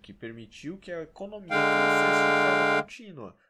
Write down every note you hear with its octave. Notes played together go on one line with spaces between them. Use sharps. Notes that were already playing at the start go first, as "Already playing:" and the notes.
D3 G#3 F5 G5